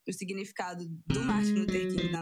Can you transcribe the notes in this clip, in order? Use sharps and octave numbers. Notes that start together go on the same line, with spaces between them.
C3
G#3
F#3
F3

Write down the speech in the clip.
o significado do Martin Luther King na